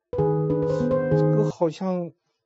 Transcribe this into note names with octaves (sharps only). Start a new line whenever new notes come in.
B4
D#3 G#4
D4 B4
B4
C5
B3
C5
D#3 G#4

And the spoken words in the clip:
这个好像